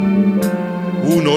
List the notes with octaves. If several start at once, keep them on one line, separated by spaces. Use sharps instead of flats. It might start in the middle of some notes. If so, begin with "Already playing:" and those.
Already playing: G3
G#3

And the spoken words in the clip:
uno